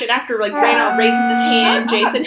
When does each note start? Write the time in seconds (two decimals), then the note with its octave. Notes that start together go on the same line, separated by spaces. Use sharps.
0.53 D4
0.89 A#3 F#5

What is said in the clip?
and after like Yeah. Raynar raises his hand, Shut Jacen